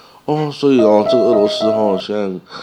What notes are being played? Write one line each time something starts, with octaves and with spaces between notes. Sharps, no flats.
D#5
E5
D#5
E5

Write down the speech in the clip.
哦，所以哦，这个俄罗斯哈，现